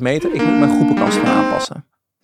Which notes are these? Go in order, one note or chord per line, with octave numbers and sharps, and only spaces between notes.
F4
D#4
A#3 D4
G3 D#4
G#3 D#4
A#3
C4 D#4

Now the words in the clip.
meter. Ik moet mijn groepenkast gaan aanpassen.